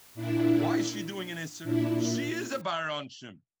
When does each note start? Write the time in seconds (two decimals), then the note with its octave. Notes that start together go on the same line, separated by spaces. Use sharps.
0.14 A#2 D4 E4
1.63 A#2 D4 E4